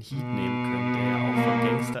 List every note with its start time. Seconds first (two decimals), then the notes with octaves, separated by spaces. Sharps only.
0.15 B2
1.33 A#3